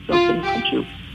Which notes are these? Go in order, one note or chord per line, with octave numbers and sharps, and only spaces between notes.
F4
G4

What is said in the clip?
câncer infantil.